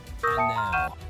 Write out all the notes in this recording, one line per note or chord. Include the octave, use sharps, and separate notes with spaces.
A#4 C#6 D#6 E6 G6 A#6
E5 G5 A5 D#6 C#7
A#5 C6 F6
F#5 C#6 F6 G6 D#7 E7